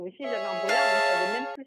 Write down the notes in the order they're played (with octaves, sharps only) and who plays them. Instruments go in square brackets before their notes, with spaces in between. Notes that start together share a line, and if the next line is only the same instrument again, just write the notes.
[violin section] G#4 C#5 [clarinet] E5
[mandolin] F5 [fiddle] A5